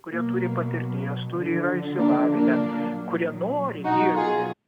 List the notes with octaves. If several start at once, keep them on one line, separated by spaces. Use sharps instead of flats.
B2 F#3 A#3
D3 F3
A#3 D4
A#3 D4
A#2 F#3
B2 F#3 D#4 F#4
F4 G#4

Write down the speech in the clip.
kurie turi patirties turi yra išsilavinę kurie nori dirbti